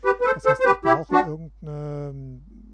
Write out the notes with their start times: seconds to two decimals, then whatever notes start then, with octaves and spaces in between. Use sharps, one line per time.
0.05 G4 B4
0.21 B4
0.25 A4 C5
0.45 A4 C5
0.60 C5
0.65 G4 B4
0.85 E4 G4
1.11 D4 F#4